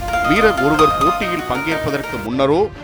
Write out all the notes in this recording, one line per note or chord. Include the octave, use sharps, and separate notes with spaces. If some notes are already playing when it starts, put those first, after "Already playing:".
Already playing: F4
A#4
F5
D#5
D#5
F4
F4 F5
C5 D#6
D#5
D#6
F4
D#4
F#4
A#4
D#4
D#4
A#4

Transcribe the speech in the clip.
வீரர் ஒருவர் போட்டியில் பங்கேற்பதற்கு முன்னரோ